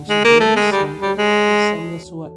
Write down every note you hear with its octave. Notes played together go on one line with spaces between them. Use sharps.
G#3
A#3
A3
G#3
G3
G3
G#3